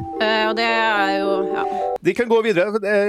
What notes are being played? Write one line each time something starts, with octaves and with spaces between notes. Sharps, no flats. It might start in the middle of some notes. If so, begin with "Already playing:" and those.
Already playing: E4 G5
G4 A#4
F4
A#4 D5
D#4 G5
F#4 A4 D5
G4 G5
F#5
B4 D5 F5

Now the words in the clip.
Eh, og det er jo Ja. De kan gå videre.